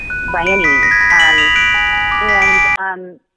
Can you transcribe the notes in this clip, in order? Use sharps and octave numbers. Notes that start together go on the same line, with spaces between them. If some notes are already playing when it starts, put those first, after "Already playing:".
Already playing: D#7
F#6
B5
B5 D7
D#6 B6
F#6 A#6
G#6
B5 A#6
B6
B5 F#7
D#6 F7
F#6 D7
G#5
G#5
D6
F#6 B6
D7
G#5
D7